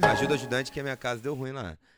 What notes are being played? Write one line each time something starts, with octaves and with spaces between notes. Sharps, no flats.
C#4 G#4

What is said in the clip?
vai... ajuda ajudante que a minha casa deu ruim lá.